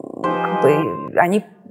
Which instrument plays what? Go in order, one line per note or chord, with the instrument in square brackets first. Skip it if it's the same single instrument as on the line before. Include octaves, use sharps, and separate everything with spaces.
[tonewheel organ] F3 G4 [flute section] D#4 B4 G#5 [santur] C5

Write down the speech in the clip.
как бы они